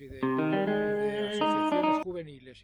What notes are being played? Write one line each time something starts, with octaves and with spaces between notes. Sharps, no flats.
C3
D#3
G3
G#3
D#4
D4
D#4